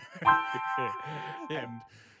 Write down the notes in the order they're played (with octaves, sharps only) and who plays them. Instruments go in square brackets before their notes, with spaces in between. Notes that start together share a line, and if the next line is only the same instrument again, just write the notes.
[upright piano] G5 A5 C6 E6 G6